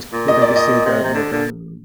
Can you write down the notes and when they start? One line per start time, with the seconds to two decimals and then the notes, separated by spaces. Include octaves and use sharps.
0.13 A#2
0.28 D#5
0.42 D5
0.56 D#5
0.85 C3
1.04 C3
1.14 D3
1.32 D3